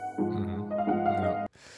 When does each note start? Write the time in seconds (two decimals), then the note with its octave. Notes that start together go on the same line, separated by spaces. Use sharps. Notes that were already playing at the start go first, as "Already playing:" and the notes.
Already playing: F#5
0.18 G#2 F3 G#3
0.71 D#5
0.78 F5
0.87 G#2 F3 G#3 F#5
1.06 F5
1.23 D#5